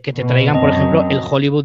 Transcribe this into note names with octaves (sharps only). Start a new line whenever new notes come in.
B2
F#2 C4 D#5 A5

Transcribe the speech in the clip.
que te traigan, por ejemplo, el Hollywood